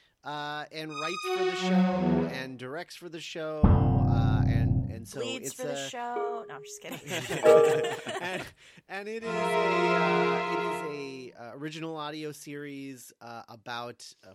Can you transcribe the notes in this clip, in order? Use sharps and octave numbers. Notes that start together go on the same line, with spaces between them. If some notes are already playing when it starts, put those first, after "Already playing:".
D#6
F#4
F#3
E2
D#1 G2 C3 F3
G#4
G#4 A#4 B4 D5 D#5 G#5
F3 F4 G#4 A#4 E5